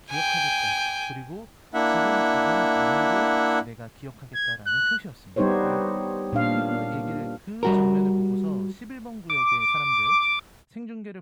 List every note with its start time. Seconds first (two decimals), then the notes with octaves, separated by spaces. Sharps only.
0.10 G5 G#5
1.74 A#3 D4 E4 E5 F#5
4.35 G#6
4.66 F#6
5.36 G3 B3 D#4 G4 C5 C#5
6.33 A#2 D4 F5
7.63 G3 F#4 A#4
9.30 D6